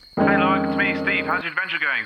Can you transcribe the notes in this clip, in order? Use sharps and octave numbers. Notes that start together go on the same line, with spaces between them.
F2 D#3 G#3 C#4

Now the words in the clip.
Hey, Log, it's me, Steve. How's your adventure going?